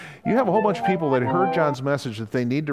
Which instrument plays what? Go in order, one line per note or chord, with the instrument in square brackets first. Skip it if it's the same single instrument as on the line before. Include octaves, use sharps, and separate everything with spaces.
[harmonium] A3 [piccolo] F5
[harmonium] A#2
[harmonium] E3 [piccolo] A5
[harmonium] A#3
[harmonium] G3 [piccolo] G5
[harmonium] E4
[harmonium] C3 [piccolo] A5
[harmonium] C4 [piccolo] A#5
[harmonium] E3 [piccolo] G5
[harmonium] D4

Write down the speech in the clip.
You have a whole bunch of people that heard John's message that they need to